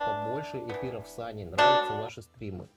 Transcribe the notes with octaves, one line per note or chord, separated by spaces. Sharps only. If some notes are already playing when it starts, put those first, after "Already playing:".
Already playing: E3 B3 D4
E3 B3
D3 F#3 B3 D4